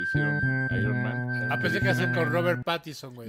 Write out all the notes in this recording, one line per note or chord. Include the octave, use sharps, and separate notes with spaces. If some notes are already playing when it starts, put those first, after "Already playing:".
Already playing: G6
D3
C3
B2
A2
B2
G6
B2
F#6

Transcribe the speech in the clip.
hicieron Iron Man. Ah, pensé que hacer con Robert Pattinson, güey.